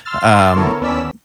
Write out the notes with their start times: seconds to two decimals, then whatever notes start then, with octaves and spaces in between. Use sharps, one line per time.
0.05 C6 E6 F6 A6
0.56 D3 B3 E4 A4 A#4 C#5
0.81 D#2 B3 C#4 D5 E6 B6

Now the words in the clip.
Um,